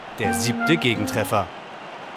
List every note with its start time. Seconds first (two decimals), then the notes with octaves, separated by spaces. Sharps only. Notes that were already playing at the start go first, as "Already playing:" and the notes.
0.24 A#3 G5
0.60 F5
0.96 C4
1.14 C#4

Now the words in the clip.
der siebte Gegentreffer.